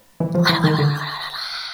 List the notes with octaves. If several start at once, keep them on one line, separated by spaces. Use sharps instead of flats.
E3
F3
E3
D#3
D3